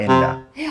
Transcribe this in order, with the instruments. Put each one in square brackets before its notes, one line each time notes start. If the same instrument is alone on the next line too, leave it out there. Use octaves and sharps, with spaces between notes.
[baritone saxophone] C3